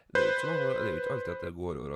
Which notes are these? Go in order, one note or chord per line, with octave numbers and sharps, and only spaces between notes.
B4 C5 G6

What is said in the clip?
Det er jo ikke så mange Det er jo ikke alltid at det går over